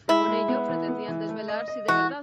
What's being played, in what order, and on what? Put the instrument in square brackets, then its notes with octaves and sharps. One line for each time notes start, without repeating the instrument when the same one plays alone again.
[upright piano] G#3 [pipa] E4
[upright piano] G#3
B3
E3
B3
E3
A3
D#5
D#5
[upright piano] E3 [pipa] F#4